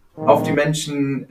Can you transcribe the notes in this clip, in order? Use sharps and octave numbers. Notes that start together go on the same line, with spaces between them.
A#2 D#3 F3 G#3 B3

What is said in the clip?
auf die Menschen